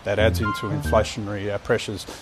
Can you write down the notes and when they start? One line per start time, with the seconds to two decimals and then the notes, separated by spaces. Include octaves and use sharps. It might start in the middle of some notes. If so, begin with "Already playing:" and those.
0.20 F2
0.42 C6 F6
0.71 D3
0.84 D#2 G6